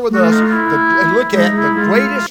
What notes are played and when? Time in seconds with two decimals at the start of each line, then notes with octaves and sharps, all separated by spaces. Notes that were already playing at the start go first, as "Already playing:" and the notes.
0.11 A3 F#4
0.21 F4
0.31 D#4
0.42 F4
0.52 E4
1.35 G#3 D#4
1.56 E4
1.76 G#3 F4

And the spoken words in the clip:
with us the, and look at the greatest